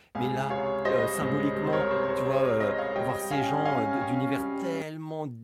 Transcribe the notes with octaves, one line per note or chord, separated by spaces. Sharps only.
C#2 F5 G#5
C3 C#5 F5
G3 C5 D#5
C#2
C3
C5
A#4 C#5
C3 C5
C#5
C5
C4 C5
A#4 C#5
C4 C5 D#5
C#5 F5
G3 D#5 G5
C#4 F5 G#5
C#4 F5 G#5
C#4
G3